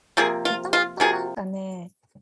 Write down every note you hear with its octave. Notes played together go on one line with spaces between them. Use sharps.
C3 F3 A#3 G#4
F4
F4
C3 F3 A#3 G#4